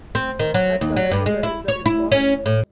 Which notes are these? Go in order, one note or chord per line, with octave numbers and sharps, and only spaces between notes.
C4
D#3
F#3
D#2
F#3
G2
G#3
E4
C#5
E4
C#4
A2